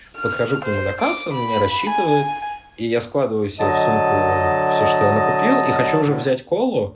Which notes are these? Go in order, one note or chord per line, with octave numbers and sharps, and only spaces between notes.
F6
C5
D6
B5
G#5
D3 F#3 D#5 A5
A2 D3